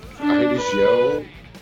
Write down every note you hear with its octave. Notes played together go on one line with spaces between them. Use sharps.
D4
B4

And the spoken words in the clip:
a religião